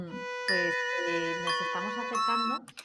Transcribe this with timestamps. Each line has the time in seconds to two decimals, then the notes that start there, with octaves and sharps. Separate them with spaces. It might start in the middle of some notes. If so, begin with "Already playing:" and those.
0.12 B4
0.48 A6 A#6
1.47 C#6 A6
2.15 C#6 E6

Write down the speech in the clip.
Mm. Pues eh, nos estamos acercando